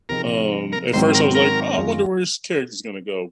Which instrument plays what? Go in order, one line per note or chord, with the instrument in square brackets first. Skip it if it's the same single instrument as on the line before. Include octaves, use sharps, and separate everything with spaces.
[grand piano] C3 F3 C4 D#4 G#4 [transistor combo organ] A#4
[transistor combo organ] A#4
[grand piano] G#2 D#3 F#3 C4 [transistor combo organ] C5
[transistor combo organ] A#4
A#4
[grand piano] F#2 D#3 G#3 C#4 F4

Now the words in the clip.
Um, at first I was like, oh, I wonder where his character's gonna go.